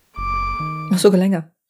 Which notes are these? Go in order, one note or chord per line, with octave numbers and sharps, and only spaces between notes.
F#1 D6
D#3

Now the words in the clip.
Ach, sogar länger.